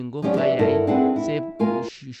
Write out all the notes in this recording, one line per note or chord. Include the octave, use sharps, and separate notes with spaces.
F3 F#3 C#4 G4 D5
D4 G4 B4 C#5 E5
G2 B3 E4 A4 A#4
C4 D4 E4 G#4 B4 F#5
E4
A#3 F4 A#4 G#5